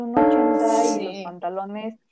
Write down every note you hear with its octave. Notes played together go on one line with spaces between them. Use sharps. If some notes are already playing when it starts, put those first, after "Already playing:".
D4 D#4 A4 C#5 F5 A5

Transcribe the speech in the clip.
un 80 y los pantalones,